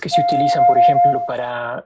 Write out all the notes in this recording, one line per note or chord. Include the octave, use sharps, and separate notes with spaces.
F5